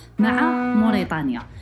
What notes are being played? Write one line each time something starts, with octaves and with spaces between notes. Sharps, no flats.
B3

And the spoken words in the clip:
مع موريتانيا